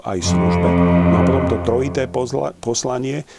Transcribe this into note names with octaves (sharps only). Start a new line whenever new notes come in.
F2 C3